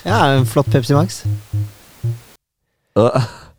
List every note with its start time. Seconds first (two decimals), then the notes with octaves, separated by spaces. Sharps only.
0.10 G#2
0.38 A2
0.67 A2
0.95 A2
1.25 G#2
1.53 G#2
2.04 A#2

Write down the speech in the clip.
Ja, en flott Pepsi Max. Uh,